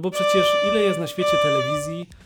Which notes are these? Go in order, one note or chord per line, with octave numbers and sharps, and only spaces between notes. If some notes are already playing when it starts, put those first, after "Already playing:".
D5
D5